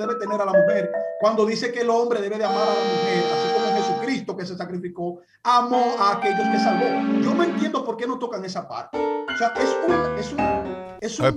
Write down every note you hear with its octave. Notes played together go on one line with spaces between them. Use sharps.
A#4
B5
D5
B4
E5
E5
A#3 G5
A#3
G3 A3 C#4 G5
D4 A4 A#4
F6 F#6 C7 F#7
G4 A4 A#4 C5 D5
D#2 B4 F5 D6 G#6
D1 F#2 G3 D#5 G#5 E7
F#3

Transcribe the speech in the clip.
debe tener a la mujer. Cuando dice que el hombre debe de amar a la mujer, así como Jesucristo que se sacrificó, amó a aquellos que salvó. Yo no entiendo por qué no tocan esa parte. O sea, es un, es un, es